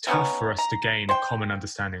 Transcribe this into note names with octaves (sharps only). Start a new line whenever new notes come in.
C3 B3 C#4 D#4
A#5
C5 G5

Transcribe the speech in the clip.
tough for us to gain a common understanding,